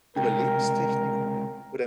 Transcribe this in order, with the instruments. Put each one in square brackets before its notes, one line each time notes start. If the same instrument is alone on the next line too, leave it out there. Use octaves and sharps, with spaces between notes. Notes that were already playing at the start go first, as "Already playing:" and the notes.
[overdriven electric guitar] C#2 C3 [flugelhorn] A#4 [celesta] G5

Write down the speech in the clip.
Überlebenstechniken oder